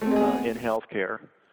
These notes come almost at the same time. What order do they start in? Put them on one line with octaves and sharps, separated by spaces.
A3 C4 G#3 G#4 B3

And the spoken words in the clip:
uh, in healthcare